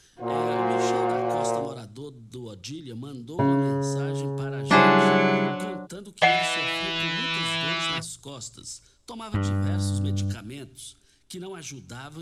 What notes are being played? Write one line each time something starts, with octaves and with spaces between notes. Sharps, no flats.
A#2 F#4 C5
C#3
F#3 G3 D4 E4 G#4 C5
E3 D#5 F#5
G2